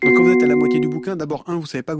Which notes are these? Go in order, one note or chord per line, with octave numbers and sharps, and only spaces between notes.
B3 F#4 C7